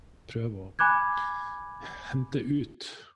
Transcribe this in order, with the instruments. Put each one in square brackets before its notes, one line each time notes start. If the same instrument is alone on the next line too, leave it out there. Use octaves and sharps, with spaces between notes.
[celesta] G#5 B5 D6 F#6 G#6